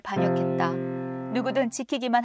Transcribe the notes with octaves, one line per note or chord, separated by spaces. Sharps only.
C3 F3